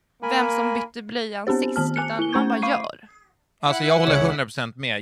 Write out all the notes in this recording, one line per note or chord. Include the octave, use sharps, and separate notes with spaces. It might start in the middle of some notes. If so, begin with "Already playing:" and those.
A#3 A#4 G#5 B5
B3 C4 D4 G4 C5
D#3 B3 A5 F6
G#5 F#6 C#7
E4 G7
A3 C#4 C5 C#6 G6 G#6
F5 B5 C#6 D6 C7 D#7
E4 F#5
C#2 C#5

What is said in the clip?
vem som bytte blöjan sist. Utan man bara gör. Alltså jag håller 100% med.